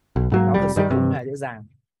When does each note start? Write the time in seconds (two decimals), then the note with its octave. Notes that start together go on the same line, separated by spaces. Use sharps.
0.16 B1
0.32 G#2 F#3 A#3
0.54 F1 C#2 G3
0.76 G2 D#3 F3 G3
0.90 G2 C3